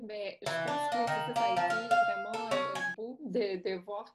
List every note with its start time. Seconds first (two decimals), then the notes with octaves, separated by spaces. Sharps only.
0.46 E3
0.68 D4
0.92 A#3
1.07 D#3
1.36 A#3
1.57 F3
1.70 F5
1.91 F5
2.34 A4
2.51 C#4
2.75 G#5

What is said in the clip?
Mais je pense que c'est ça, ça a été vraiment euh, beau de, de voir